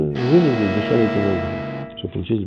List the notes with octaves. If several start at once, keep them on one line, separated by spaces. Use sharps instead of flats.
C#2 A#3 E4 F#4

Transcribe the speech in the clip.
жили здесь, дышали этим воздухом, чтобы получились